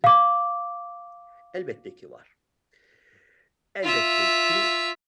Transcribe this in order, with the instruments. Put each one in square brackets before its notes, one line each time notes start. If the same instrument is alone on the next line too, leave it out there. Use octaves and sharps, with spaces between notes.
[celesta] F5 D6
[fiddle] F4 E5